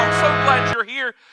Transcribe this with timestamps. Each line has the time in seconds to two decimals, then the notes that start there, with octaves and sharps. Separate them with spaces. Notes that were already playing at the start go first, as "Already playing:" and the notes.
Already playing: G#2 E3 G#3 D#4
0.12 F#4